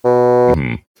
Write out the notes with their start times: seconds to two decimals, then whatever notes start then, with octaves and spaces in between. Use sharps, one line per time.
0.05 B2